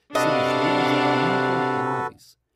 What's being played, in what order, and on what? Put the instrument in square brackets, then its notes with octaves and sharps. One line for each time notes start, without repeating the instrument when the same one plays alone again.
[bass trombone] C3 [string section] D4 F5 F#5 [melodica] F#4 A4 B4 [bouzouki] D#5